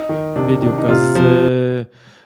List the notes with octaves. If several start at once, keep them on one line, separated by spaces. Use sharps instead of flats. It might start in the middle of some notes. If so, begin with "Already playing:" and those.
Already playing: D#4
D#3
C3 D4
D#3 D4
D#4
C3 F4
F3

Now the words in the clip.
בדיוק, אז... Uh...